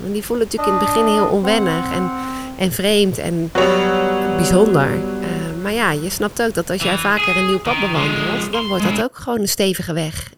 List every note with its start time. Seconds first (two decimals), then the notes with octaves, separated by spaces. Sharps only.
0.58 D4 D#5
1.44 C4 F#5
3.55 F#3 G3 B3 F#4 C#5
6.81 E3
7.19 G#4
7.66 D#3
7.95 F3 G#3
8.55 C6
8.80 G#3 E4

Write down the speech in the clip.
Want die voelen natuurlijk in het begin heel onwennig en, en vreemd en bijzonder. Uh, maar ja, je snapt ook dat als jij vaker een nieuw pad bewandelt, dan wordt dat ook gewoon een stevige weg.